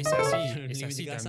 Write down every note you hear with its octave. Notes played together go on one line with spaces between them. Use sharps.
D#5
C5
A4
C#5
E5